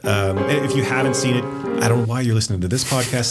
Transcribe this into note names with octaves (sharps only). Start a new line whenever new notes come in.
G3
C#4 G#4 C5
G3
C#4 G#4 C5
C#3
G3 A#3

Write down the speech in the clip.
Um, if you haven't seen it, I don't know why you're listening to this podcast.